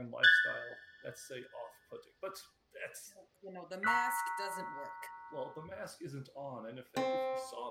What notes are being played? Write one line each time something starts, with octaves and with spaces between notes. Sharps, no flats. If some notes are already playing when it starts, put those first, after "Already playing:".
F#6 G#6 A6
A#5 C#6 E6 F#6 B6
C4